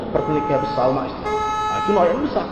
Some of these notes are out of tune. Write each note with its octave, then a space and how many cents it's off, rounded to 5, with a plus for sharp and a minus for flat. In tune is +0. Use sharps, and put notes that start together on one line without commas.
A4 -45
A4 -45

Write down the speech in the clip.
pertelingkahan besar umat Islam. Ha, itu nak yang besar.